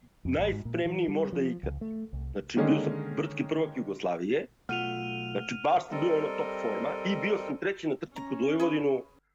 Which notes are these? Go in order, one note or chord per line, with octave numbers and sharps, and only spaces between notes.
F2
A1
G#2
A#2
E3
G3
F3
C#2
A3
C2
D3 D#3 G#3 A#3 C#4 D#4
B1 A3 F4 F#5 F6 D#7 F7
G3 C4 A4 A#4 D#5
C#4 A#5
G#4 B4